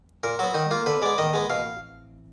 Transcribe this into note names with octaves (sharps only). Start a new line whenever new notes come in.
A#2 A#4
F#3 B3 F#4
D#3 D#4
A#3 F4
D3 B4
G#3 B3 D5
D#3 D#5
G#3 B3
B2 F5